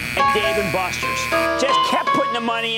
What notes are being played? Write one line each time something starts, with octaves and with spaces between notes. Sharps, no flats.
C#5 G#5
E4
C5
E4 A#4 D5 D#6
B4 B5 C6
C#5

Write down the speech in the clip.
at Dave and Buster's. Just kept putting the money